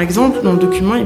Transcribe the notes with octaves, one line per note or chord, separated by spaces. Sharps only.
F4
D4
B4
A#4
F#4